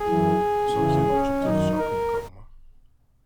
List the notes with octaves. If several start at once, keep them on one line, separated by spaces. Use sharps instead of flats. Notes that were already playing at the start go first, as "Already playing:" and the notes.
Already playing: G#4
F#2 E3
E2 C#3 E3
C#4
F#2 D#3 D#4
A#4